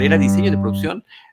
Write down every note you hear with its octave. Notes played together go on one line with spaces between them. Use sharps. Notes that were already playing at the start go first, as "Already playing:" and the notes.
Already playing: G2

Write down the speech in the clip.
Era diseño de producción,